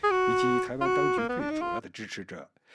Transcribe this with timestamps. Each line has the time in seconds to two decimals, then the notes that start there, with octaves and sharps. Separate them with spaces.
0.04 G#4
0.11 F#4
0.81 F4
0.86 F#4
1.18 A#3
1.29 B3
1.40 D4
1.50 D#4
1.61 F4